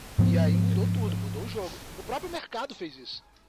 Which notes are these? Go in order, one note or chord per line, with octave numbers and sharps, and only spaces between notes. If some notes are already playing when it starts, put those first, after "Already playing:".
G#2 F3 B3 C4